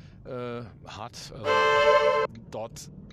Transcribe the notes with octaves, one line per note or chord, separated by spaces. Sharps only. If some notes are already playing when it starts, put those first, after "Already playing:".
A4 C5 D5